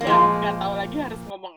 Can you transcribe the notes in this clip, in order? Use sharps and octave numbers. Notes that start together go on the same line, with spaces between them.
A#3
A#2 F3 G#3